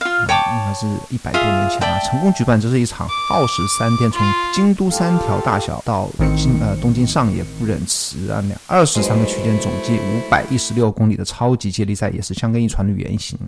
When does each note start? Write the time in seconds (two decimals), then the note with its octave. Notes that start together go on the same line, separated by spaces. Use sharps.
0.01 F4 F5
0.29 C#5 G5 A5 D6
1.34 F4 G#4 E5 F5
1.81 D5 E5 G5 A5
3.09 D6
4.13 F4
4.90 F4 G4 A4 F5
6.19 A1 D#3 C4 C#7
8.95 B1 B2 G#3 A3 E4 C5